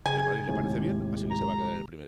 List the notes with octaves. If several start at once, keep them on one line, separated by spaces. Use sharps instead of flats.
C#3 G#4 G#5 G#6
D#2 A2 C3 G#3 G4
A#5